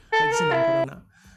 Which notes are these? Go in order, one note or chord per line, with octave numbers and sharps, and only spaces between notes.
A4
A#4
E4